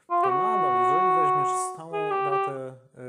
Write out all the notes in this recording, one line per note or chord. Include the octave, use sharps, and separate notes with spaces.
F4
G4
F#4
G#4
G4
G4